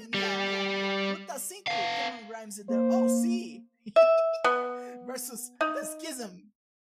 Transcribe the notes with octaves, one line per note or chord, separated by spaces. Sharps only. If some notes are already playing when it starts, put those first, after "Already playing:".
G3
B3 F5
A#3 C5
E5
B3
D#4